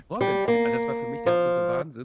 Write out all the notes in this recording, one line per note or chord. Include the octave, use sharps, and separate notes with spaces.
G3
A#3
F3